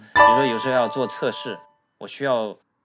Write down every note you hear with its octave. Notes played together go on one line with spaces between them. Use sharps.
D5 A5 B5 A6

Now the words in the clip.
比如说有时候要做测试，我需要，